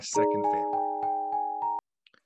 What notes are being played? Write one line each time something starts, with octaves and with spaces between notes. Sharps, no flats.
D#4 G#4 D5 A#5
G#5
G5
G5
G#5
A#5